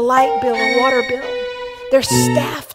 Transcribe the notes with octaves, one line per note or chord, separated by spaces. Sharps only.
A#4 G5
C4 A#6 C#7
B4
B2 A4 A#5